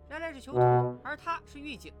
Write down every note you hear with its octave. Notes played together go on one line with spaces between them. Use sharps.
B2